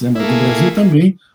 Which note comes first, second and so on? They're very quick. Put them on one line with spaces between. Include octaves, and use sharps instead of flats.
E4 A#3 A3 G#4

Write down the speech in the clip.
né, mas no Brasil também,